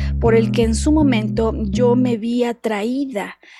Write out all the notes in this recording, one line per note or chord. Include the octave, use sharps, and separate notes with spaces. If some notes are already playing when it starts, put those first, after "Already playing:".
Already playing: C#2
B2 G#3
C#2
B2 G#3
C#2
B2 G#3